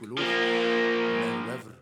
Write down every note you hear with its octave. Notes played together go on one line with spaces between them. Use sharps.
F3 A#3